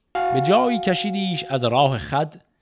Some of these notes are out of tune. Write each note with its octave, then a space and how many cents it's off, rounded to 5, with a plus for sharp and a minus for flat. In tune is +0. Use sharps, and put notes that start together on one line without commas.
F#4 +0 F5 +0 G#5 +0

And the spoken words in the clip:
به جایی کشیدیش از راه خد